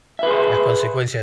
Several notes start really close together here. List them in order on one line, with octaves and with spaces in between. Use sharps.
E5 B4 G#4 C6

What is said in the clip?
las consecuencias